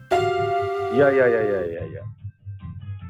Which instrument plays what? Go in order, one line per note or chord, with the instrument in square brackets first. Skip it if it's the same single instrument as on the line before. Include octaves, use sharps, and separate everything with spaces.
[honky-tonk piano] F#4 F5 [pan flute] G4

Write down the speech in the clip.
いやいやいやいやいやいや。